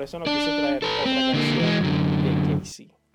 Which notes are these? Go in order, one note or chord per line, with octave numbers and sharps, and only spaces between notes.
D4 D5
A4 B4
C4
D3 A#3
E3 G#3
F#2 D3